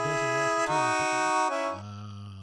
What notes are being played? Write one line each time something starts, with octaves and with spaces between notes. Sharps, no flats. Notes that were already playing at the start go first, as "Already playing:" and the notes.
Already playing: E4 G#4
D#4 F#4
C#4 E4